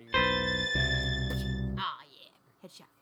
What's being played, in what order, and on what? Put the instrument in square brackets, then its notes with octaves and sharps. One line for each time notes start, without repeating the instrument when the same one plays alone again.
[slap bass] B1 E2 [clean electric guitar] B4 C5 [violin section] A6
[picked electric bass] C2 [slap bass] B2 G3